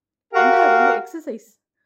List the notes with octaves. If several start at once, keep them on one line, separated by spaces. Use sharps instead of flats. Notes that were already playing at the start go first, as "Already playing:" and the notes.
F#4 G4 A#4 F5